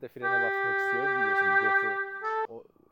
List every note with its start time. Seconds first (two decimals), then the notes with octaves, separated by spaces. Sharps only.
0.24 G4
2.23 A4